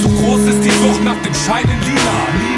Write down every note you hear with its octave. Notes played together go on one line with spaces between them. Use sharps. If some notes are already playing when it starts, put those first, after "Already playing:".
Already playing: G#3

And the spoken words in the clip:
Zu groß ist die Sucht nach dem Scheinen lila.